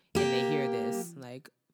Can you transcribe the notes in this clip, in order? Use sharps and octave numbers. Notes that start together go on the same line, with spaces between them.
A#3 G4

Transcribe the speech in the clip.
and they hear this, mm. like,